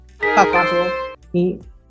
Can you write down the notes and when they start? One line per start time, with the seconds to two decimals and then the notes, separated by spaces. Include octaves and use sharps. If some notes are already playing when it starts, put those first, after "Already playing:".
0.23 D#4 G#4 A#4 B6
0.53 C5 C6 E6 A6 D7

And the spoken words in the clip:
爸爸说：“你